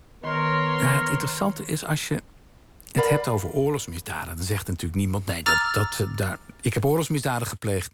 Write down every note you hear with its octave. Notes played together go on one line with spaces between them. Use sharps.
D#3 B3 A#4 C#5 C6
A#4 D5 F5 B5
A#5 D6 E6 F6 A6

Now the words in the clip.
het interessante is als je het hebt over oorlogsmisdaden. Dan zegt natuurlijk niemand: nee, dat, dat, eh, daar, ik heb oorlogsmisdaden gepleegd.